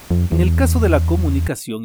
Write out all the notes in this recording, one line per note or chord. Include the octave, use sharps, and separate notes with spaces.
F2
E2